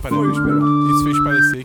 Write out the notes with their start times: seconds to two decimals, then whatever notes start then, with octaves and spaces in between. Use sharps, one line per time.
0.11 D3 C6
0.24 D3 D6
0.36 F6
0.45 D3 E6
0.61 D6
1.13 E6
1.30 G6